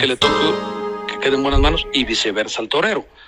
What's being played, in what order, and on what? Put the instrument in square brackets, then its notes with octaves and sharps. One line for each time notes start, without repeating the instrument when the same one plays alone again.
[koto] G3 A3 C5 [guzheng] D#4 C6 [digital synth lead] G#4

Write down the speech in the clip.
Que le toque, que quede en buenas manos y viceversa al torero.